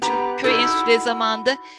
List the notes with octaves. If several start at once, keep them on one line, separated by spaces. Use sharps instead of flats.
B3 G4 A#5
D#4 E4 F#4 A4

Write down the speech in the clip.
Çünkü köy enstitüleri zamanında